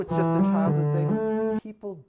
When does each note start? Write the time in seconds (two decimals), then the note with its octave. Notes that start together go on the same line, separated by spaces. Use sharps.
0.10 E3
0.39 G3
0.67 D3
1.10 A3